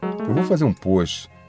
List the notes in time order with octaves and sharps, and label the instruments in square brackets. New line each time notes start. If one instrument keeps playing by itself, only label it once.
[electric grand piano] F#3 [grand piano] G#3
[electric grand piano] A3
[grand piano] D#4 F#4
[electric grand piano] F#3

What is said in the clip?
Eu vou fazer um post